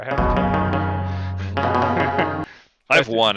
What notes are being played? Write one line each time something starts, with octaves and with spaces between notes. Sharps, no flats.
C#3
F#2 B2
C#3
D#3
C#3
C#3
B2
B2
C#3
C#3
D#3